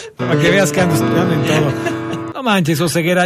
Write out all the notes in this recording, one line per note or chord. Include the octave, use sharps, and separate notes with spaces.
B2
D3
G2
A2
B2
D3
E3